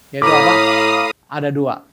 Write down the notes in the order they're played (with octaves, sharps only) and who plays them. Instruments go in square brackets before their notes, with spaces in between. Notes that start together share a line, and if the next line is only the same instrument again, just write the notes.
[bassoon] A2 [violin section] F5 D#6 [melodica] A#5 B5 [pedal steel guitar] D6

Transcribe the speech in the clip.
Yaitu apa? Ada dua.